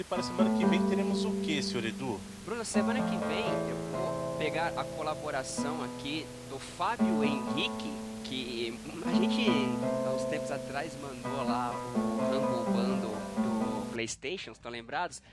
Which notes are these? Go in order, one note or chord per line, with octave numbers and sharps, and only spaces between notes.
B2 B3
A2 A3
G2 G3
A2 A3
F2 F3
F2 F3
E2 E3
C3 C4
B2 B3
A2 A3
B2 B3
A2 A3
B3
A2 A3
B2 B3
C3 C4
B2 B3
B2 B3
B2 B3
A2 A3
C3 C4
B2 B3
G2 G3
F2 F3
G2 G3
A2 A3
B2 B3